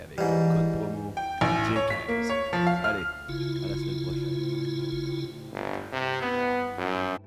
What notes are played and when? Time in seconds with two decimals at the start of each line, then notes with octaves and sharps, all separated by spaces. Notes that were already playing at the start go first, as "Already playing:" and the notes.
0.18 G#2 E3 G3
1.17 G5
1.41 A1
1.76 C#5
1.90 B6
2.08 A#3
2.30 C#5
2.53 F3
2.67 F5
2.84 F6
3.29 C#3 E4 F4
5.52 G1
5.92 C3
6.22 B3
6.78 F#2